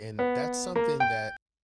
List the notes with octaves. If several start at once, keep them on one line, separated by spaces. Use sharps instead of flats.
B3
A#3
G5